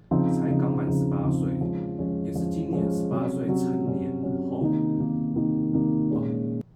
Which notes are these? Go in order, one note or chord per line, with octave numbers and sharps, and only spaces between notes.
C#3 F3 C4 D#4
C#3 F3 C4 D#4
C#3 F3 C4 D#4
C#3 F3 C4 D#4
F3 G#3 C#4
F3 G#3 C#4
F3 G#3 C#4
F3 G#3 C#4
C3 F#3 C#4
C3 F#3 C#4
C3 F#3 C#4
C3 F#3 C#4
C3 D#3 A#3 D#4
C3 D#3 A#3 D#4
C3 D#3 A#3 D#4
C3 D#3 A#3 D#4
A#2 G#3 C#4